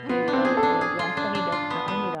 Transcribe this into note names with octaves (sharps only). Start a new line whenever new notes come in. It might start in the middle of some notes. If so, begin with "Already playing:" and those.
Already playing: B2
B3 F4
D4
C4
G#4
A4
D4
G#4
F4
D4
D4
F4
B3
B3